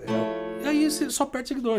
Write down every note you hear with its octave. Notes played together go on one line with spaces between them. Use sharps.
F3 A3 E4 F4 C#5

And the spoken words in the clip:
é- e aí você só perde seguidor.